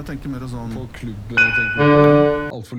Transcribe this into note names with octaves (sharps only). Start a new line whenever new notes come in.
F#6 D#7
D3